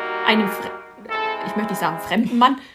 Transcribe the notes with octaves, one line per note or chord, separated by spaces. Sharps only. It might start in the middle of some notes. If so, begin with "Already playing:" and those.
Already playing: G3 A#3 D#4 F#4
G#4
G#3 C4 E4 A4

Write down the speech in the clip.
einem, Fre ich möchte nicht sagen fremden Mann,